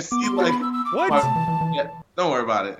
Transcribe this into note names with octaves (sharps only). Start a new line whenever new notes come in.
B3 D6
C6
A5
C6
B5
E6
E6
D6
B5
A3 A5
C3
E3
E3
E3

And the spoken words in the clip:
see like What? my- yeah, don't worry about it.